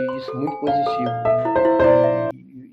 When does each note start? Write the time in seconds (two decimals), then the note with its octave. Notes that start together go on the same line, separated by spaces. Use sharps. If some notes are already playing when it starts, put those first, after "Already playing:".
Already playing: C5
0.09 C6
0.28 A4
0.47 G#5
0.67 D5 F5
0.86 A4
1.06 D5
1.25 A4 E5
1.45 E4
1.56 C5
1.65 E4
1.80 C5
1.84 E4 D5
2.04 E5